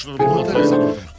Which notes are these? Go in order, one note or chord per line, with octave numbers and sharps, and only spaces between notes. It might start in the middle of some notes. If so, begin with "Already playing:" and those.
A2 F3 A3 G#4
A4
G#2 E3 A3 D4 B4
C5